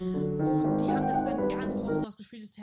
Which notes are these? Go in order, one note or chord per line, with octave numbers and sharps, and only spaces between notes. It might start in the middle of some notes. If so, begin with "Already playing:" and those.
Already playing: F#3
D3
D#3
G#1
G#1 F#5
G5
D#3 F#5
C#5
G2 B4
G#1
D#3 A#4